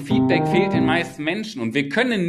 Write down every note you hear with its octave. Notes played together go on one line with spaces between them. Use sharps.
C3
D#3
G3
C3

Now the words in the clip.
Feedback fehlt den meisten Menschen und wir können